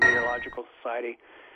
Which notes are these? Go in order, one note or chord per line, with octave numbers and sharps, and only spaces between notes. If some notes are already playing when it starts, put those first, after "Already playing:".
A#6